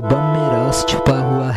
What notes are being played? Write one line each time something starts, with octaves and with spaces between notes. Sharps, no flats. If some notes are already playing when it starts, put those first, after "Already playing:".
E4 F4 A4 B4 E5
C#4 A4 F#5 G5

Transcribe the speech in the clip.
بم میں راس چھپا ہوا